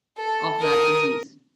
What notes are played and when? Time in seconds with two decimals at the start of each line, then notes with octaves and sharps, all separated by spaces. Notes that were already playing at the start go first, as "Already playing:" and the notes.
0.17 A4
0.59 A#4 D#6